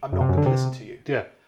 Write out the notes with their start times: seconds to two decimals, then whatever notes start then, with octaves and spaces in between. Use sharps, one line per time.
0.12 F#2
0.21 C3
0.29 F#2
0.37 D3
0.46 C3